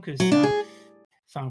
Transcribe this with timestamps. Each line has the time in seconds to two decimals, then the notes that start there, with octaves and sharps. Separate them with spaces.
0.20 F#3
0.32 D4
0.43 G#4